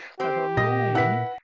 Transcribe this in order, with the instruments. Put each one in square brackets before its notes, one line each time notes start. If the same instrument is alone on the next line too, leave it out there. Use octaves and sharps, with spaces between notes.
[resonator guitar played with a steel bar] C4 C5 [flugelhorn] G4
[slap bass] A#2 [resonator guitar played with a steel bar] D#5 [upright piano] A#6
[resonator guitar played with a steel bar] E4 B4 [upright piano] F#5 B6